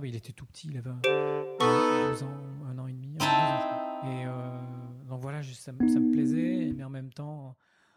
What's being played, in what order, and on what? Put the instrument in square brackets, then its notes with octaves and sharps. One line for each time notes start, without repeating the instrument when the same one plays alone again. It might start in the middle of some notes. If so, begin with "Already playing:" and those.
[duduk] D3 [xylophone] G4 C5 D7
[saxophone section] B3 [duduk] D#4 [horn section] A4 [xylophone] C#6
[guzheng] C4 D#4 E4 A5
[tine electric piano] B3 D#4